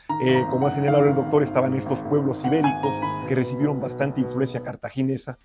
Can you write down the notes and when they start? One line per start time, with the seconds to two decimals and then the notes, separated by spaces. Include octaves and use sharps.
0.09 D#3 A#5
0.29 G#1
0.35 A#5
0.49 F#2
0.62 F#5
0.68 F#2
0.88 D#3 F5
1.07 G#1
1.26 G#1
1.46 G#1
1.66 G#2
1.86 G#1
2.05 G#1
2.25 D#3
2.44 G#1 F#5
2.63 G#1 G#5
2.83 G#2 A#5
3.02 D#3 B5
3.22 B2
3.42 B2
3.60 B1
3.81 B2
4.00 B1
4.20 B2
4.39 B2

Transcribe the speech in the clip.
eh, como ha señalado el doctor, estaban estos pueblos ibéricos que recibieron bastante influencia cartaginesa,